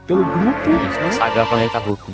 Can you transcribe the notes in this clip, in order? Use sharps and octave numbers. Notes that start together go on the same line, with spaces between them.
F3 A3 C#4 D4
A#4 C5 D5 A5 B5